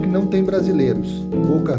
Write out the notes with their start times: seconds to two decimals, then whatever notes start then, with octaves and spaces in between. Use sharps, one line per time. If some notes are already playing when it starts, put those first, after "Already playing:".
Already playing: D#3 F#3 A#3 D#4 G#4
0.57 D#3 F#3 A#3 D#4 G#4
1.32 E3 G3 C4 E4 A4